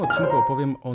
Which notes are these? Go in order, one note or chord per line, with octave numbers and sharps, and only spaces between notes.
G#5
F6
C#5
C5
A#5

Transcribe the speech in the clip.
odcinku opowiem o